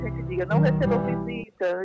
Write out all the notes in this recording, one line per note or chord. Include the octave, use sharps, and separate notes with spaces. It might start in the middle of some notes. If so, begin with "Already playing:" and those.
Already playing: C2 C3 E3
B1 B2 D#3 F#3
E3 G3